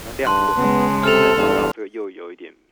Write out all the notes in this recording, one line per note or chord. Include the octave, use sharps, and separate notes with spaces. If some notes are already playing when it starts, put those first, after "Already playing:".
G2 A5 C6 F#6
C#3 G#3 B3
C3 A4 F6 F7
E2 G2